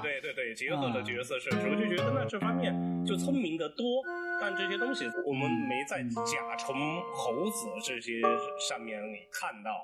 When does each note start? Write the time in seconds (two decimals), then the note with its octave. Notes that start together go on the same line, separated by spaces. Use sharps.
1.51 F3 G#3
1.97 A2 C#3 C#5
2.42 F2
4.04 F4 F#6
5.38 G#5
6.16 A#3 C6
8.23 G#4 D5 F#5 D6